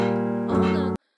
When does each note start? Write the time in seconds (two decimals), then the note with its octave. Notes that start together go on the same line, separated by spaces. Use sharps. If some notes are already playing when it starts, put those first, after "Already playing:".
Already playing: A#2 G3 A#3
0.50 F#2 F#3 A3